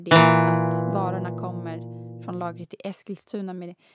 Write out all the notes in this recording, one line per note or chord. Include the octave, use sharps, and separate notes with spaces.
A#2 E3